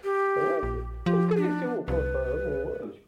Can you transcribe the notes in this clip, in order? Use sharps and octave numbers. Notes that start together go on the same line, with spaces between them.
G4
A#1
F3 G4
D4
C2 B4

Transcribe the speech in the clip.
Понимаете? Ну, скорее всего, просто, ну,